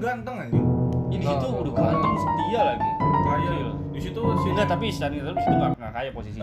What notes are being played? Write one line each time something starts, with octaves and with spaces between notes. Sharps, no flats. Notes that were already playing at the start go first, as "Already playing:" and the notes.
Already playing: A#2
F1 E2 B2
G#1 G2 E3 E5
C#6
C6
B5
A#5
A5
G#5
A5
G1 F#2 C#3 F3 B5
A#5
B5
G1 F#2 C#3 F3 B5
C6
B5
F5
D2 C3 E3 F#5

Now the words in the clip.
ganteng anjing. Ya, di situ udah ganteng setia lagi. Gokil. Kayak di situ scene Enggak, yang- tapi Stanley di situ enggak enggak kaya posisinya.